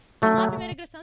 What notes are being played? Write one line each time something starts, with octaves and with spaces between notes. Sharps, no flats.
F#3 A3
F#3
A3